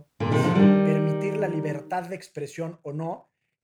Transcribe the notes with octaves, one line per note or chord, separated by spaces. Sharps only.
A#2 D3
C3 D#3
D3 F3
D#3 G3